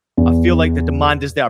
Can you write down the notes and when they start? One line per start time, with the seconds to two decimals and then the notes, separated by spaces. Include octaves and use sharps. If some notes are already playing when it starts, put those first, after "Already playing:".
0.17 E2